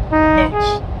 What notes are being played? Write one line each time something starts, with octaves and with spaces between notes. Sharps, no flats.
D#4
G#4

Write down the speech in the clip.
boats